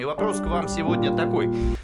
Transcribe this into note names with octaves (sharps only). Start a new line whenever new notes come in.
G3 D4
G3
A#2